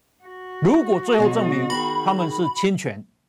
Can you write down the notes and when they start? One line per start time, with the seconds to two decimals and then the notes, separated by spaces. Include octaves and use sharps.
0.24 F#4
1.18 B2 F#3 G#3
1.70 D#3 G#4 B5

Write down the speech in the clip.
如果最后证明。他们是侵权，